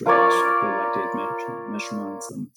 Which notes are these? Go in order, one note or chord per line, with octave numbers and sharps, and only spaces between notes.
F4 A#4 C#5 D5